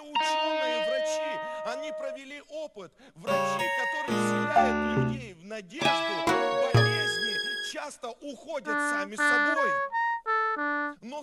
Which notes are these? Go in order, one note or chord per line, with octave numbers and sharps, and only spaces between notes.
D#5 A#5
C#3 G3 C#5
C#5 A#5
A#2 G#3 D4
D2 F5 G5 D6
C3
E4 E5 G#5 D6
A#3 E4 F#4 C#5
A#2 G#4 D5 G#6
D4
D4
C#5
A#5
A4
D4